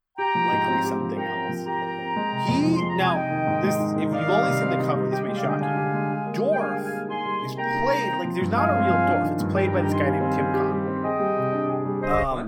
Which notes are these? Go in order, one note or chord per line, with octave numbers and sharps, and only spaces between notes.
G4 G5 A#5
F3
G#2
C4
G4
F3
A#4 G5 A#5
C4
F3
G4 G5 A#5
A#4
C4
G#3
C3
F2
F3
C6
G#3
A#5
C3 G#5
D#4 D#5 G5
D#3
G#2
G#3
D#4
D#3
D#4 D5 F5
G3
C3
C4
D#4
G3
G4 D#5 G5
G#3
D5 F5
D3 D#5 G5
D4 F5 G#5
G4
G#3
G#4
A#3
G3
G5
D4 F5 G#5
G#4
F5 G#5
A#3
D#4 G#5 C6
G3
C3
A#3 G5 A#5
D#4
G3
C4
F3
G2
G#3 F5 G#5
C4
F3
D4
D#3
G2
G3 G5 A#5
G5 A#5
D4
G5 A#5
D#3 G#5 C6
G3 F5 G#5
C4
G3
G4
G3
C4
G#4 D#5 G5
G3
C3
D4
G#4
G3
D4 C5 D#5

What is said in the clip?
Likely something else. He now this if you've only seen the cover, this may shock you. Dorf is played like there's not a real Dorf. It's played by this guy named Tim Conway. Um